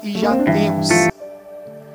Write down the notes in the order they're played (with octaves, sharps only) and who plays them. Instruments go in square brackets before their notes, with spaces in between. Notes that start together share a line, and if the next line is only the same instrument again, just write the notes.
[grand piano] A3
A#3
C4
D4
[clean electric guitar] G2 [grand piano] E3 E4
[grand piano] F3 F4 [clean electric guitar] A3